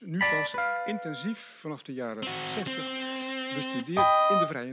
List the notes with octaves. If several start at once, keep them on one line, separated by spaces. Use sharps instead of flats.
D5 A5 B5
B4 F5
C4 F#4
C4
D#5 G5 B5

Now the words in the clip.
nu pas intensief vanaf de jaren 60 bestudeerd in de vrije